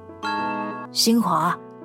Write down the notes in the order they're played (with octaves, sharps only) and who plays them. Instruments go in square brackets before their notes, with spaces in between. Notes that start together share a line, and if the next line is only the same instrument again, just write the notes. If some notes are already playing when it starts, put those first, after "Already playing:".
[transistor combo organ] G#3 D#4 [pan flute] A5 [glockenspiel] C#6 F6 G#6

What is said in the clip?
：“新华，